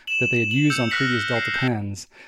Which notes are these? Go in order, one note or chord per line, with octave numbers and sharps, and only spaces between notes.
E7 F#7
F#7
E6 G6 C#7 F7
F6 F#6 A#6 B6 C#7 F#7
F6 C7
G6